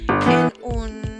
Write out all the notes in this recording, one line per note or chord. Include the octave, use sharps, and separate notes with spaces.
G1
E3 B3